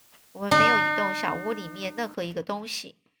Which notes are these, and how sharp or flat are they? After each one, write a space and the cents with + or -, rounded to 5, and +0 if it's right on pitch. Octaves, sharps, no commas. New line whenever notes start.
D#4 -45